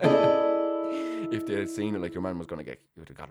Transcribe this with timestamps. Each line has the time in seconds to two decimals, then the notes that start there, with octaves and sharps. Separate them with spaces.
0.04 E4 G#4 A4 D5 D#5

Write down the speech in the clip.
if they had seen it, like your man was gonna get, you would have got